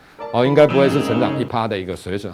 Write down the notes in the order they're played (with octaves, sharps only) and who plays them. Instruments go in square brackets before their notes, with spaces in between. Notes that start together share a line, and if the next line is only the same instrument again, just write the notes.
[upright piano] A#4 D5 A5
[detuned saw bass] E3 [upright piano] B5
[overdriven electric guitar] C#3 [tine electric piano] F3 [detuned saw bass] D#4 [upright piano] E6
[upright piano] F#1 G#3 E6 [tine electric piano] C4